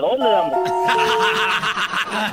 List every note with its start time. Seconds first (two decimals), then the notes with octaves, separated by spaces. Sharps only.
0.21 E5 A5
0.53 F#4 F5 A#5
0.95 A4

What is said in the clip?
dos le damos.